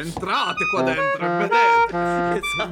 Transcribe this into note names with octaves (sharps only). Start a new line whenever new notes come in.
F#6
D#6
C3
C#5
F3
A#4
F3
D6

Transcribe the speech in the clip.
Entrate qua dentro e vedete. Esatto.